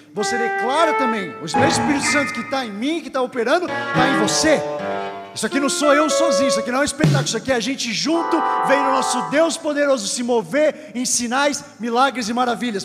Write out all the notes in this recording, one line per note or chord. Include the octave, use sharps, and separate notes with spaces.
G4
A4
A1 A3 B3 G#5
D#2
D#6 A6 A#6 C7 D7 D#7
A#2 C#4
D#3 G3 C#4
D3
G2
F4
E5
C#5
B3 C4 F#4 G4 A4 B5